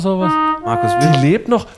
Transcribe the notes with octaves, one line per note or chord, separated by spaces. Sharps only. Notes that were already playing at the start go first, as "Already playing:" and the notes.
D#4
F4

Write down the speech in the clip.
sowas. Markus, Die wie, lebt noch,